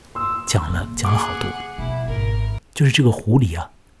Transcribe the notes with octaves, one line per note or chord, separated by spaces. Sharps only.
C6 E6
C#3 A#3
G#4 F#5 D6
B2 E4
G#1 A#4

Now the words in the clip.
讲了讲了好多。就是这个狐狸啊，